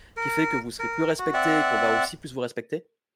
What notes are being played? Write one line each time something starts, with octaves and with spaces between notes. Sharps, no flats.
A#4
A#4
F#4
C4 D5 E5 F#5